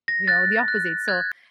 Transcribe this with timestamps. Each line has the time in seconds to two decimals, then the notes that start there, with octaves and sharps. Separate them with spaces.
0.08 A#6
0.28 F#6 A6
0.68 F#6
1.08 F#6 G#6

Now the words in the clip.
you know the opposite. So